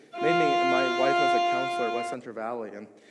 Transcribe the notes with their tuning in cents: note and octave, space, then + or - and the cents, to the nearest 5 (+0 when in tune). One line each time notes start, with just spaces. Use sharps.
F4 +0 F5 +0